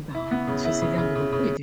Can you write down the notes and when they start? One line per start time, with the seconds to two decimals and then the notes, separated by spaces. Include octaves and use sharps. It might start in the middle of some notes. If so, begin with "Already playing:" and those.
0.15 E4
0.31 B3
0.47 C#3
0.65 E4
0.82 C#3
0.98 C#3
1.15 C#3
1.33 C#3